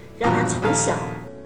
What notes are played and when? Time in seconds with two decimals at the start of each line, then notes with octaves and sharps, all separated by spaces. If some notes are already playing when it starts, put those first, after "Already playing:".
0.24 A#1 E2 G2 B2 F3 A#5
0.62 A#1 D#2 A4 F5